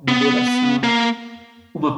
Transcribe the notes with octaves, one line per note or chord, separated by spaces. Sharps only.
B3
A#3